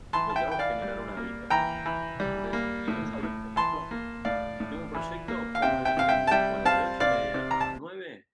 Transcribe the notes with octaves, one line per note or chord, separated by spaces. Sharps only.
E3 A5 C6
A5
E5 G5
E3 G5
D5 F5
G3
A#3
E3 G5 A#5
E3
G3
A#3
A2
A2
E3 A5 C6
A#3
A2 D5 F5
A2
E3
A#3
F5
C3 E5 G5
E5 G5
C3 F5
E5 G5
A5
G3 E5 G5
C4 F5 A5
C3 D5 F5
C3
A#5
A5